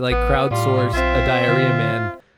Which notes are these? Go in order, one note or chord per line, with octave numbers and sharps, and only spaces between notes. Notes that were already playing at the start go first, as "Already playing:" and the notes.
A1 B3
A2 G3 F4
B1 C4 F4 E5
D3 F4